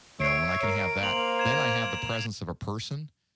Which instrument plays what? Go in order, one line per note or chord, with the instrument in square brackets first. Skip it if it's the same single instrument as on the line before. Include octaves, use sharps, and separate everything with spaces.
[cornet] C#5 [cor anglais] E5 [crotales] C7 D7
[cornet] A#4 [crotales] C7
[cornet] A#3 [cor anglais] C5 [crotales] F7 F#7
[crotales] G#6 E7